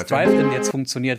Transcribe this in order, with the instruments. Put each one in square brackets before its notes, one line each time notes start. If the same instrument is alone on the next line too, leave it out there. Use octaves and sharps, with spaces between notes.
[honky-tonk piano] G#3 C4